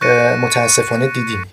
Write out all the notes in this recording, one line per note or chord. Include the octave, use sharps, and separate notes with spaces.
C#6 F#6 A6 A#6 C#7 D#7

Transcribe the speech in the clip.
متاسفانه دیدیم.